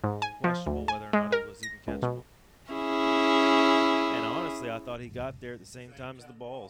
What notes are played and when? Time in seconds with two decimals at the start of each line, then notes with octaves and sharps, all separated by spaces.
0.04 G#2
0.22 G#5
0.44 F3
0.67 D2
0.88 G#5
1.13 G#3
1.32 A#4
1.63 A#6
1.87 C#2
2.02 B2
2.71 C#4 E4 G#4